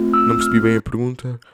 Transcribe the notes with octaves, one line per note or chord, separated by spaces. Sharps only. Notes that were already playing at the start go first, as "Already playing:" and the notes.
Already playing: A3 C4 F4
E6
F6